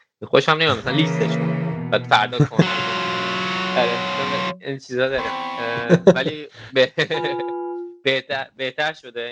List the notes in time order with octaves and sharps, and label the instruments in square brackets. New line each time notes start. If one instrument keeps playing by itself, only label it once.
[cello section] C#3 E3 A#3
B2
[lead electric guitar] F#3 F4
[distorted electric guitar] E2 [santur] C4 [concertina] B5 C#6
[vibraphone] F4 [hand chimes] B4 G#5 B5